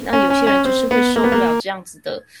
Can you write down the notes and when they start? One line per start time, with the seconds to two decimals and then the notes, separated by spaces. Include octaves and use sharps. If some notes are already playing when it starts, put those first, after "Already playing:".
0.13 C#4
0.30 C#4
0.47 C#4
0.65 C4
0.91 B3
1.16 A#3
1.24 B3
1.32 A#3